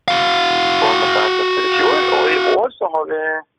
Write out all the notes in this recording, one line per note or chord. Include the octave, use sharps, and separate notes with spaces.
F#4 F5